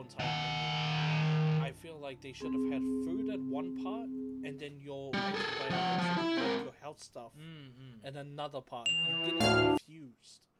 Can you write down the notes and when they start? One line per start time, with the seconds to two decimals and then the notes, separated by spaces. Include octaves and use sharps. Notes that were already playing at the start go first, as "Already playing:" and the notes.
0.20 D#3 F#5
2.41 C4 G#4
5.14 G3
5.34 G#4 A4
5.70 F3 F#5
5.98 F3
6.17 E4
6.37 C4 A#4
8.86 E3 F7
9.40 D2 A2 D4 F5 F6